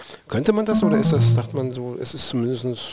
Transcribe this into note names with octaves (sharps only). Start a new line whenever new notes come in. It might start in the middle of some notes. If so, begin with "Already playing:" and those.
A3
G#3
A3
E3
A#2